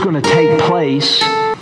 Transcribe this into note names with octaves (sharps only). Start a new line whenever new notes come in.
A#4
A4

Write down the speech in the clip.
going to take place